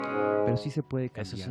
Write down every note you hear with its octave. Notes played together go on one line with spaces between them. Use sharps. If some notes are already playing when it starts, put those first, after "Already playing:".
Already playing: B2 G#3 C#4
G#2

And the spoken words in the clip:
pero sí se puede cambiar.